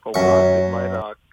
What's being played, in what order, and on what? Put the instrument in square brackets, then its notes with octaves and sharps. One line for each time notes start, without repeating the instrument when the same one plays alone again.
[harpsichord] F#2 C#6 [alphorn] C#5